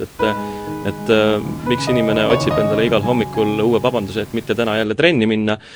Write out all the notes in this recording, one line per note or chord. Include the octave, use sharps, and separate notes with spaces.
G#2 B4
G#3
G#3
D#3
D#3
G#3
G#3
G#2
D#2
C#3 B4
C#3
D#5
C#4
D#2
C#3
C#5
D#2
D#5
C#4
C#3
F#3
F#3 G#5
F#3
C#3 G#5
C#3